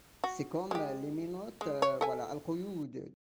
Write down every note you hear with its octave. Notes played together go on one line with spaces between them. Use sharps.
F#4
G#3 G4
G#3
C#5
A4 E5 G#5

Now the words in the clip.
C'est comme les minotes, euh, voilà, al-quyud,